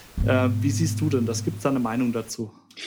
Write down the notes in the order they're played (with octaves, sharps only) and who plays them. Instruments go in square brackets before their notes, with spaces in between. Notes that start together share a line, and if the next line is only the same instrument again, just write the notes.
[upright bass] G#2 B2